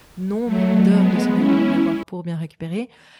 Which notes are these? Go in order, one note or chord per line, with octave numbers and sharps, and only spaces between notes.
F#3 A3
G#3 B3
C#4 E4